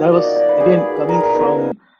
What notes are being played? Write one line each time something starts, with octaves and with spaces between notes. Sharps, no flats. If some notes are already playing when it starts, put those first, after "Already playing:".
Already playing: F3 A#3 D#4 F#4
D5
D#5
D5
B4
G#4
G#4
A#4
A#4
F3 B3 D#4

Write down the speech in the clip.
that was again coming from